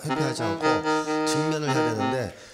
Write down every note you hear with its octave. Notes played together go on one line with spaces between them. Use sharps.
C3
D#3
E3
D#3
D#3
D#3
C3
D#3
C3